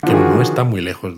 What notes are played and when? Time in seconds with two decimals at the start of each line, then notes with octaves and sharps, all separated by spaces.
0.03 D3
0.07 F3
0.10 D#3
0.13 G#4
0.17 F#4